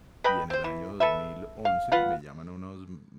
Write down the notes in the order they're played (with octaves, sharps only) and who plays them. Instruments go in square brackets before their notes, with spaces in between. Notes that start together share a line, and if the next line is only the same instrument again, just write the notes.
[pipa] B4 D#5 G5 B5
C4 C5
E3
A4 B4 E5
F5
F4 B4 F5 F#5